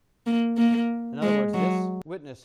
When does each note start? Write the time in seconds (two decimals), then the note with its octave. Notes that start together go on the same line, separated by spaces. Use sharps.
0.26 A#3
0.57 A#3
1.22 G#3
1.54 F#3